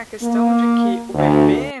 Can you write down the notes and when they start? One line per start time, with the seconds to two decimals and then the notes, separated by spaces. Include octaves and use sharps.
0.23 A#3
1.15 D2